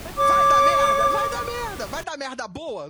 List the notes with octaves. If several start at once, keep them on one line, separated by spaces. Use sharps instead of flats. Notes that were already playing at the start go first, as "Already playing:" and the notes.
C#5 D6